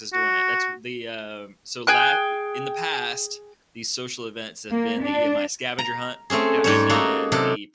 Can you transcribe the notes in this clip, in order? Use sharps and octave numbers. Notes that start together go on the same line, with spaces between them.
F#4
G#4 G5 F#6
A#3
D4
A#5
A3 C4 C#4 G#4
G#2 G3 C#5
A#3 D#4 F#4 A4
C3 F#3 A4